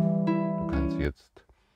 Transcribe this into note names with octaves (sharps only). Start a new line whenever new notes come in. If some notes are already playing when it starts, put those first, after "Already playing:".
Already playing: E3 G3
E4
C#4